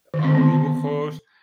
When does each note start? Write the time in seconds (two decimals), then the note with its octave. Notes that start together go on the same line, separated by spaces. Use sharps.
0.14 D#3
0.19 D3
0.24 C4
0.29 D3
0.35 B3